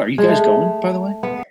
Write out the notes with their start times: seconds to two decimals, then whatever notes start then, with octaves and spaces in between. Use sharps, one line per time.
0.18 G#3
0.29 A3
1.23 B3